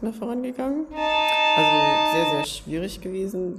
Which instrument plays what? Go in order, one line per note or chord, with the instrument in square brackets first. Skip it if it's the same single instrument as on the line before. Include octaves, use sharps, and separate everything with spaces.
[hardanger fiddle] D#4 A5